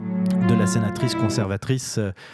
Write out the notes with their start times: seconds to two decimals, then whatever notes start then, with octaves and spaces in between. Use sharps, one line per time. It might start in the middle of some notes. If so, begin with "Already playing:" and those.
Already playing: A2 F#3
0.40 F4
0.99 B2 G3 E4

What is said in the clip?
de la sénatrice conservatrice euh,